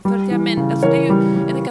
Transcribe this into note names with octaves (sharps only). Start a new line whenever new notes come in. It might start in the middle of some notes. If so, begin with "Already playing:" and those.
G3
E3
C#3
E3 A#4 C#5
G3
G3